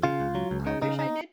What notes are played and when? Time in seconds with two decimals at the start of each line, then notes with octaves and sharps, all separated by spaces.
0.03 C#3 F4
0.20 C#2
0.35 F#3
0.51 C#2
0.66 C#3 D#4
0.82 C#3 D#4
0.99 D#4